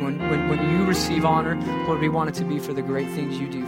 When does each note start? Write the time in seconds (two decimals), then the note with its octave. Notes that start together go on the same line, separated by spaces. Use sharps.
0.20 D#2 F4
0.39 D#2
0.57 D#3 F4
0.75 D#2
0.93 D#2 G#4
1.11 D#3
1.30 A#3
1.48 D#3
1.66 F4 B4
1.84 D#2
2.03 A#3